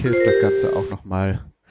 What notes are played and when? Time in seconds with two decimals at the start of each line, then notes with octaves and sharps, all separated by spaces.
0.06 F4
0.13 C5
0.20 A#4
0.28 G4